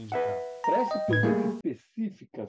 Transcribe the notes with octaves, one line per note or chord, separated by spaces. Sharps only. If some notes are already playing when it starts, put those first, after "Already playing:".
B4 E5 F#5
A#5
D#5 G5
A2 B4 G#6
G3 A3 A#3 G#4